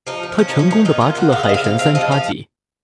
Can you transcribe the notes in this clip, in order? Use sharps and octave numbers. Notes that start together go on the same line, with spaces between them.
F3 D#4
F3
F3 C#4
C4 D#4
C#4
A#3 D#4
D#3 D#4
D#3 F4
A#3 F#4
C#3 F5
D#5
C4
F5
C#3 F5
C4 F5
F3 D#5
F3 F5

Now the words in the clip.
他成功的拔出了海神三叉戟，